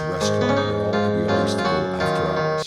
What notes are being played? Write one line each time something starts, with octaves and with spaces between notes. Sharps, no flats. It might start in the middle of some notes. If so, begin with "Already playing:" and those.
Already playing: D#3
G#2
B3
C#4
G#2 D#4
G#2 F4
F#2 F4
F4
F#2 F#4
D#3 F4
D#3